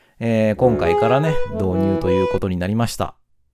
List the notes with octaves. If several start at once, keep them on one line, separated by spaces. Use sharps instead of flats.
D2
G#4
B4
A3
E3
B4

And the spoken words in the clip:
えー今回からね、導入ということになりました。